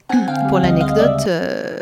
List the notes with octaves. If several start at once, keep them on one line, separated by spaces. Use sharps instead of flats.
C4 F#5 G#5
D3 F5 G5
G3
D2 D#5 F5
G#3 D#5 F5
C#3 D5 E5